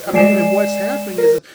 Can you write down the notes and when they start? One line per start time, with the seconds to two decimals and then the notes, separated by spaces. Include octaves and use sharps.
0.13 G#3 D5 G#5 C7 E7
1.18 A#4